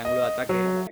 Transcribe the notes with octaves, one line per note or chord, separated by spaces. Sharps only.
D#5
F#3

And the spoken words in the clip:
Ángulo de ataque,